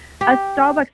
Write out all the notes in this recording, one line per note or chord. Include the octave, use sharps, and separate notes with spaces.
G4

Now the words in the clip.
a Starbucks.